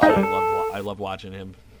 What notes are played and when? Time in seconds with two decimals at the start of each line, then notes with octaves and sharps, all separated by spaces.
0.03 D#4
0.10 A4
0.16 G3
0.23 A4